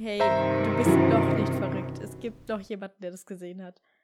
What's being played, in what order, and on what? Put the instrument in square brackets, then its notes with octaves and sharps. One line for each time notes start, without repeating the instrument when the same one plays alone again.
[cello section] G2 C3 D#3 [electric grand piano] C5 E5 A#5
[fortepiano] E3 F#3 C#4